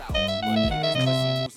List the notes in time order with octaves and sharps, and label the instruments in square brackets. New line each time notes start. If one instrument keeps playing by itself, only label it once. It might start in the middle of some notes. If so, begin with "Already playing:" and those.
[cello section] G2 [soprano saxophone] D#5
[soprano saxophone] E5
[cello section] A2 [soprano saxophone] F#5
[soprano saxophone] E5
[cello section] D#3 [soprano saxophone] F#5
[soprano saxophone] E5
[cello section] C3 [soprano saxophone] D#5
[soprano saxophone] E5